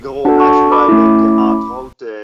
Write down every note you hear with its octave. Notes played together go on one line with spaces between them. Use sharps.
D4 F#4 A4 F#5 A5
A5 C#6
B5 D6
A3 C#4 E4